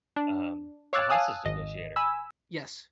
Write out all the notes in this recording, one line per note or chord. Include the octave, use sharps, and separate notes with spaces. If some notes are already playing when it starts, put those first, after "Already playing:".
D4
C#5 F5 D6 E6 F#6 A6
F5 G#5 A5 D#6 E6 F#6
G#1 D#5
G#5 B5 E6